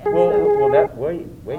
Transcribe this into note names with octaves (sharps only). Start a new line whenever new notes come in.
G#4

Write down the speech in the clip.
And well, so- well, that wait, wait.